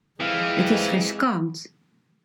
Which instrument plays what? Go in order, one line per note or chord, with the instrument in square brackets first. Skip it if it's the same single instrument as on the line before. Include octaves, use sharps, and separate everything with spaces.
[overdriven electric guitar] E3 [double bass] G#3 [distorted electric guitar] C4 F5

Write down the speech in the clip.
Het is riskant.